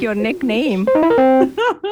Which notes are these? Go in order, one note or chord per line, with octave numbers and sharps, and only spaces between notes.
C5
D#4
E4
A#4
C4